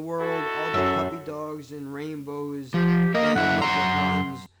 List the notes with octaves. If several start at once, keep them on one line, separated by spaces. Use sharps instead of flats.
E4 F#4 A4
F#2 E5
F3 G4
A#3 A#4 D#5
F#2 E4 F#5
F#2 F#5 A#5 C6